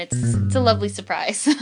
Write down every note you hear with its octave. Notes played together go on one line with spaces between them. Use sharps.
B2
A#2
G2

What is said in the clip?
It's it's a lovely surprise.